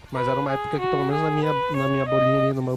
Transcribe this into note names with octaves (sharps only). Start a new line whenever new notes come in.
B4
G#4
F#4
G#4
B4
C#5
D#5